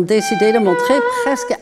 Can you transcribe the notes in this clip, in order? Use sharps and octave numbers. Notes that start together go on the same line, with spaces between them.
G5
B4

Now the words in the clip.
décidé de montrer presque